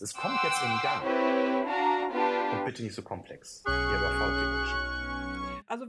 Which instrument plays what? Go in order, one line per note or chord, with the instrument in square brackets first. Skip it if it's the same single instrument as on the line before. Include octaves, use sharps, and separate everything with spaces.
[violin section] F#5 G5 C6 D6 E6
C4 E4 G4 B4 C#5
D4 F#4 F5 A#5
B3 D4 F4 G4 B4
[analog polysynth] B1 C#4 C#6 [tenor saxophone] G#4 [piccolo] F#6